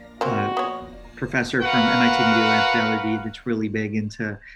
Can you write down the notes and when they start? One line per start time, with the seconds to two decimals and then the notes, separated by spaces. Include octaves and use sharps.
0.21 F#3 A#3 C4 F#4
0.57 B3 C#5
1.62 F#4 A#4 B4 F5 F#5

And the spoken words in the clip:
uh, professor from MIT Media Lab Fidelity that's really big into